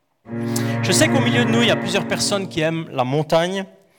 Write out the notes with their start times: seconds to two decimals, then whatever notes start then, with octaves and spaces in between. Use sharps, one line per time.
0.29 A#2 C#3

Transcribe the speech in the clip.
Je sais qu'au milieu de nous, il y a plusieurs personnes qui aiment la montagne,